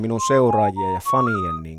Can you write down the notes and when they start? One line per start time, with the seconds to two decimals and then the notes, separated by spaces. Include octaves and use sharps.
0.19 C6
0.48 G#5
0.77 A#5
1.05 C#6
1.26 F6
1.35 D#6